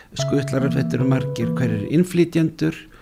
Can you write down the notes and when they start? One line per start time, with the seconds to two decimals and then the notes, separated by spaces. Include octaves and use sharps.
0.19 C#3 E5
0.59 E3 A#3
1.00 C#3 B4
1.41 E3 A#3